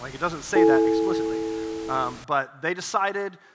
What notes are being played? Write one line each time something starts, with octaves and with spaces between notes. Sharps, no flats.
E4 A4 G#5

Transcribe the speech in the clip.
Like, it doesn't say that explicitly. Um, but they decided